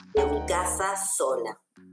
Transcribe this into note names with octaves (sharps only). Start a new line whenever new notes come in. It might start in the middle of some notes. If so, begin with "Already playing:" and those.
D2 D#3 C#4 G#4 A4 F#5 G5 A#5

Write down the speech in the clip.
mi casa sola.